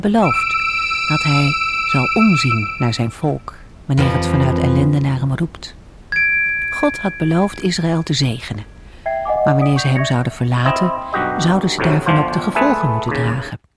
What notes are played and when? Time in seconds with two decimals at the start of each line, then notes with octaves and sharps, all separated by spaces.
0.22 E6 D7
3.98 F2 E3 F3
6.12 G#6 D7
9.06 E5 G5 G#6 C7
9.25 D#5 F#5 G#5 D6
9.60 D5 F#5 D#6 B6 D7
9.76 C#6 G6 F7
9.96 E5 C#6 G#6 A#6 C#7
10.65 C4 E4 D#5
11.13 B1 G2 F#4 G4 D#5
11.79 D2 A2 C3 F#3
12.06 G1 F3 D4 F4 C5
12.55 A3 G#4 B4 E5 G#5 A5
13.08 D#2 C#3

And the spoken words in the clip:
belooft dat hij zal omzien naar zijn volk wanneer het vanuit ellende naar hem roept. God had beloofd Israël te zegenen, maar wanneer ze hem zouden verlaten, zouden ze daarvan ook de gevolgen moeten dragen